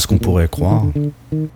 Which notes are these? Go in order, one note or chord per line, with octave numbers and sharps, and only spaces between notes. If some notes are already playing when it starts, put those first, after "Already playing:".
A2
A#2
D3
D#3
D3
D3
D#3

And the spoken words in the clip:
ce qu'on pourrait croire